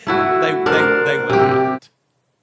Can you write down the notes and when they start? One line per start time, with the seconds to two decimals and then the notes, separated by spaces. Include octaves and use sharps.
0.07 A3 E4 F#4
0.66 D4 A#4 C5
1.29 C3 G4